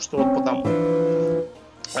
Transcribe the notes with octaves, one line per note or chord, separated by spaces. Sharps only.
C4 C#4
E3 F3 D4